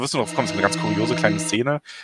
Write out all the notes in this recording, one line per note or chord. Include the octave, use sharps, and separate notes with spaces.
E3 D#4 A#5 E6 C7